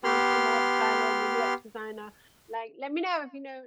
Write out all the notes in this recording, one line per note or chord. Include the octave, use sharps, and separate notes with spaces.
B3 G4 C6 F6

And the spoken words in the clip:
I'm I'm a web designer. I'm a UX designer. Like, let me know if you know.